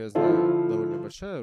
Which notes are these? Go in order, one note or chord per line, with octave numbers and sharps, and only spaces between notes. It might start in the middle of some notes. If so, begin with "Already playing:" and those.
D3 F3 E4 F4 A4 C5